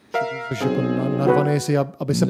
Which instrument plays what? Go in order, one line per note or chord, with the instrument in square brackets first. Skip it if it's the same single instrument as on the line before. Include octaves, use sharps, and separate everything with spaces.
[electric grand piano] A#4 E5 F5
[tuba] B1 [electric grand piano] C4 G#4 G#5
[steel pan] F#4 B4